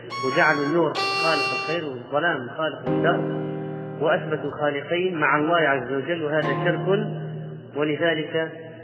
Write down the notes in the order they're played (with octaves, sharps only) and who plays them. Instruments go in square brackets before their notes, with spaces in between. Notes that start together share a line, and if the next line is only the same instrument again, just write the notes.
[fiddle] C#6
G4
[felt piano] D#3 G3 C4
[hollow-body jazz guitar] D#2 D#3 F4 C5 A#5 C6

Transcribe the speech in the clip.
وجعلوا النور خالق الخير والظلام خالق الشر وأثبتوا خالقين مع الله عز وجل وهذا شرك ولذلك